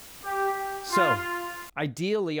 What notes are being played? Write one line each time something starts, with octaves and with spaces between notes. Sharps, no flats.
G4
F4